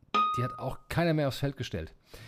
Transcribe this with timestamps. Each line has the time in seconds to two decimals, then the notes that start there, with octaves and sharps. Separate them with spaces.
0.14 D#6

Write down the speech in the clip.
die hat auch keiner mehr aufs Feld gestellt.